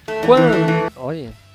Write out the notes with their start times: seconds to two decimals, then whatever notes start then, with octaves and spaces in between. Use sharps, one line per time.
0.08 A3
0.23 E3
0.37 E3
0.53 A3
0.68 E3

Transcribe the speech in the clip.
Quando, olha,